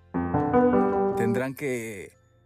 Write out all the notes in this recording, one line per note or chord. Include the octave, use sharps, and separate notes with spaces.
F2
D3
B3
G3
G3
G3